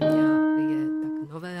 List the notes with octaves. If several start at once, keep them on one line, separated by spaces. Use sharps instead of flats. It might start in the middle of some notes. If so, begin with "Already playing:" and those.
D#4